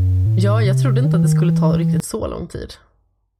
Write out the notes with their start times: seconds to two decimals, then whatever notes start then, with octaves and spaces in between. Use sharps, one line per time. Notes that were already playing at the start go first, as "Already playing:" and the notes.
Already playing: F#2
0.26 A2
0.65 C3
1.04 D#3
1.14 E3
1.23 D#3
1.44 E3